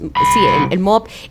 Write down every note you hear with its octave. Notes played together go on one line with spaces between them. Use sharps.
C2 B5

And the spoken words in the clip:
sí, el, el MOP,